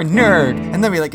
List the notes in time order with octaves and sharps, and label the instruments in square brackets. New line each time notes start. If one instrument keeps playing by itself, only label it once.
[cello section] F2 D3 E3 [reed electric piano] A3
[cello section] E2 E3